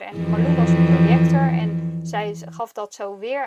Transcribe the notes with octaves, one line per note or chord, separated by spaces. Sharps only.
F2 E3